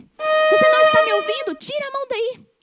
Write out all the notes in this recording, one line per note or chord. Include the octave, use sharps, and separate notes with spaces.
D#5